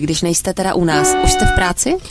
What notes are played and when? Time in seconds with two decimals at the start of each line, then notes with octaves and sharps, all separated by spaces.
0.92 D4 F#4 F#5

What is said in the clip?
když nejste teda u nás? Už jste v práci